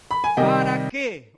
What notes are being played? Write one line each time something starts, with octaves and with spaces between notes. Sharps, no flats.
B5
G#5
C3 D#3 G3 D#5 G5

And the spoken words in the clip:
¿para qué?